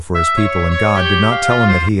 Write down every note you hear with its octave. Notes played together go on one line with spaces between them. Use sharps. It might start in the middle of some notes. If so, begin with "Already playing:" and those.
E5
C#5
C#5
G4
F5
F4
C5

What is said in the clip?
for his people, and God did not tell him that he